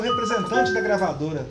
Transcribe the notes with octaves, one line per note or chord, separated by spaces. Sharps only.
D#6 F#7
F#4 F#5 G6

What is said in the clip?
representante da gravadora